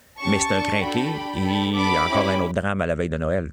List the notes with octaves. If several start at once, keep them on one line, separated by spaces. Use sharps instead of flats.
C#4 G4 A5 C#6
D4 A4
D4 F#4 A4 G5 B5
D4 G4
D4 A4
B3 D4 A4 B5 D6
C#4 E4 G4